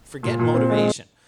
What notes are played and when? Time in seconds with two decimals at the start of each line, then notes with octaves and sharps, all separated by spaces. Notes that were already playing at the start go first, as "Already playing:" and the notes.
0.23 A#2
0.39 A#2
0.54 C4
0.70 G#3